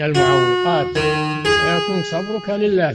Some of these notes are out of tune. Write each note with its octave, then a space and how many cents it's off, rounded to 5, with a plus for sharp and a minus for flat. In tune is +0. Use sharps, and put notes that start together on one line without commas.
F#4 -35
D#3 -30
G#4 -15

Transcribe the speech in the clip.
المعوقات ويكون صبرك لله